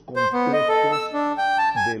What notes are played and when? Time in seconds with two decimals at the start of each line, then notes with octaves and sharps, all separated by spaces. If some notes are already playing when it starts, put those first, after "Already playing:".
0.16 C5
0.33 B3
0.53 D#5
0.68 A4
0.92 E6
1.13 D4
1.38 G5
1.58 A5
1.76 G#5